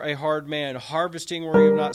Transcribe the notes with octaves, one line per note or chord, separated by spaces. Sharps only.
G3 A#4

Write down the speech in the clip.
a hard man, harvesting where you have not